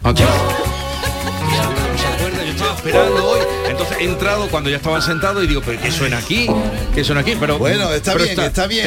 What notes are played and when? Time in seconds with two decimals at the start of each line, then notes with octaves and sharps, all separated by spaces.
0.13 B2
1.41 D#3
1.58 A3
1.70 G#5
1.84 B3
1.99 F#4
2.92 G4 B4 C#5
4.95 F6 F#6
6.47 G#3 A3 C4 D4 E4 F#4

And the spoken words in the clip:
Seguro que no se acuerda, estaba esperando hoy. Entonces he entrado cuando ya estaban sentados y digo, pero ¿qué suena aquí? ¿Qué suena aquí? Pero Bueno, está pero bien, está, bien.